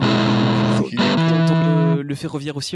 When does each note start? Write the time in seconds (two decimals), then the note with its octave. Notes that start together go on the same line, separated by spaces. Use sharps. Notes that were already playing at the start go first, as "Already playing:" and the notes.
0.02 B2 G#3 E4 A4
0.99 G3 A3 B3
1.17 E3